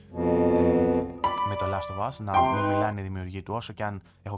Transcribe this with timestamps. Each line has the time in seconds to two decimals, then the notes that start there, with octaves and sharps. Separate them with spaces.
0.11 F2 B2
1.24 D5 B5
2.34 C3 G5 C6
2.53 D#4 B4